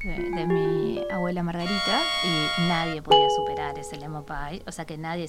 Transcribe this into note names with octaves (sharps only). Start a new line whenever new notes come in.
C#7
F4
G#5
G4
F4
D5
B6
D#5 F5 C#6 F6
G#4 B4 G#5 F#7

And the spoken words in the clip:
de, mi abuela Margarita y nadie podía superar ese lemon pie, o sea que nadie